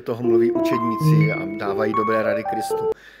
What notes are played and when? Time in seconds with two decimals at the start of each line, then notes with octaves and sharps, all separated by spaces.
0.24 F4
0.55 E4
0.73 C6
1.01 D#3
1.21 C#7
1.35 E4
1.67 G4
1.94 C#6
2.24 D5
2.45 G5
2.71 A4